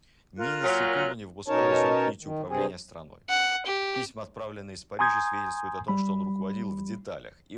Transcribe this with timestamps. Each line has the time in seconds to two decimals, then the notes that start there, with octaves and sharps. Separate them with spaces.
0.37 F4 A#4 F#6
0.63 A#2 F#3
1.48 B2 C#4 D#4 A#4 C#5 A5
2.22 D#3
2.49 G2 C3 C4 G#4
3.29 F#5
3.66 G4
4.99 G#5 A#5 C6 D#6 G6 G#6
5.88 G3 B5